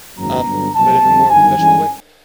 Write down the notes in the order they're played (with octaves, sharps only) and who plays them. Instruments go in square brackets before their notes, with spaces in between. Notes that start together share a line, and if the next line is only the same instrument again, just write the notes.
[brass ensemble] G#1 F#2 C#3 F#3 A#3 A#5
G2 D3 F#3 B3
C2 B2 F#3 A#3 A5
F2 D3 G3
G1 F#2 D#3 G3 G#5
G2 E3 G#3 C#4